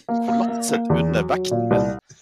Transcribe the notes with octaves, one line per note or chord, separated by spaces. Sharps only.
A#3
A#3
A#3
A#3
E2
F#3
F#3
A#2
C2